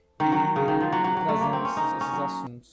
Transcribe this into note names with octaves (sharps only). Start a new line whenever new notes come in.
D#3
F#3
C#3
D#3
F3
F#3
F#3
F#3
A3
A#3
C4
C#4
D#4
C#4
F#3